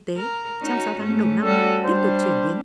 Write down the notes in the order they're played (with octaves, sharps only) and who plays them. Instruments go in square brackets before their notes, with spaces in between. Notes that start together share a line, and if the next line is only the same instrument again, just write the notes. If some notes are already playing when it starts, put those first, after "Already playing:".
[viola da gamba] A#4
C#4 D#4 F#4
G#2 A3 C#4
[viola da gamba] G3 C#4 F#4 [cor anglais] A4
[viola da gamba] G3 D4 [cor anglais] C5